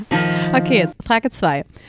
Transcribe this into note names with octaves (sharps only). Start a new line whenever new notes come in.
D#3 F3